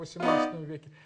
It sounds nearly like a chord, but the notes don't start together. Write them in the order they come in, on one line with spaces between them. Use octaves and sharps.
F4 B3 D#4 D5